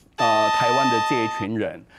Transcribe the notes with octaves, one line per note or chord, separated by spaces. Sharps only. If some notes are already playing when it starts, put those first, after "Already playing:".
D#5 A5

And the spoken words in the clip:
呃台湾的这一群人，